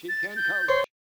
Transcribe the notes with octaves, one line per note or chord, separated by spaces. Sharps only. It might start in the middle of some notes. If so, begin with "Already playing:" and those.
A6
G6
C5 C#5 C6